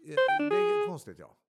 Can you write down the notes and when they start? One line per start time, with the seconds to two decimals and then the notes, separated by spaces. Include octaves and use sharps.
0.17 C5
0.28 G5
0.40 D4
0.51 G#4